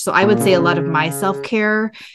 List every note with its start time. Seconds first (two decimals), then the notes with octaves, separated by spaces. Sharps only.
0.22 A#2
0.40 C#3
0.59 C#3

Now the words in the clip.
So, I would say a lot of my self care